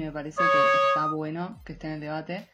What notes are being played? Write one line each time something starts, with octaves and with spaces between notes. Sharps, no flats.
C#5 D#6